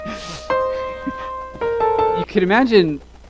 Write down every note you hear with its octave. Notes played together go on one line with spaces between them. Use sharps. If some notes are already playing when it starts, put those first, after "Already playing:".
Already playing: D#5 D#6
C5 C6
A#4 A#5
A4 A5
A4 A5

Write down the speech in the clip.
you could imagine